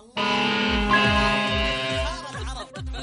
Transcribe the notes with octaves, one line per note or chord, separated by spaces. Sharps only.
G#3 B3 A4
G4 E5 C6 G#6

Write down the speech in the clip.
الله! لا. والله انت افتخار العرب.